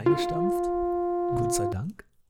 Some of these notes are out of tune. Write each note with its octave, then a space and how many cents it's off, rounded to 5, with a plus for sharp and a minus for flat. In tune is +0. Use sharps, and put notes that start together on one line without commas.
F4 +5